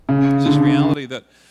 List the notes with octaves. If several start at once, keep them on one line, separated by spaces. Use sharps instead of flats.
C#3
D3